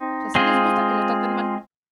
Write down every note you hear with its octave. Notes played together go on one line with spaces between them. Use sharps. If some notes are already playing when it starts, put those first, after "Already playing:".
Already playing: C4 D#4
G#3 C4 F4 G#4